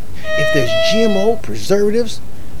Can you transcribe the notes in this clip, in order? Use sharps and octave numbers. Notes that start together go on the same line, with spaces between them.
D#5
E5